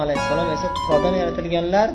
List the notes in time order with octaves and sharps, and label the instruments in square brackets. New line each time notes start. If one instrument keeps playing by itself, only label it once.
[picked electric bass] A2 F#3 A#3 [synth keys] C#5 G#5 F6 [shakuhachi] B5
[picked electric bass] F#2 [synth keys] C6
[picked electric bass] B3 [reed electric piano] D4 G4 [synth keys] D5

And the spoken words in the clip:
alayhissalom esa tuproqdan yaratilganlar.